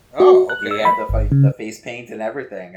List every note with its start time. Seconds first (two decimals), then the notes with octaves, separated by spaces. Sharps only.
0.20 F#4
0.49 F#6
0.71 E6
0.85 B5
1.09 G1
1.32 C#3